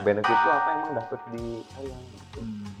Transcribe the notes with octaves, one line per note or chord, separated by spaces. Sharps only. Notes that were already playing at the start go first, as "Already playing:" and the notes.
F#5 G5 A#5 B5 D6 D#6